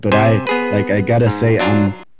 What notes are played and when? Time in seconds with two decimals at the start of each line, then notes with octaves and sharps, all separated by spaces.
0.12 C3 C4 C5 G#5
0.47 B3 G#4 B4
1.27 G#2
1.59 F#3 D4 F4 A#5